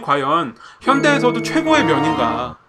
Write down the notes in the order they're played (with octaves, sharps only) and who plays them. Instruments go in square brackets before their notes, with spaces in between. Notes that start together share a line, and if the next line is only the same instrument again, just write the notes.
[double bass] D#3 A3 [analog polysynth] E4 C#7
[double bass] D2 A2 [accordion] D3 A#3 [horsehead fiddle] D#4 A#5
[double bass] D#2 [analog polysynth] C6 D#6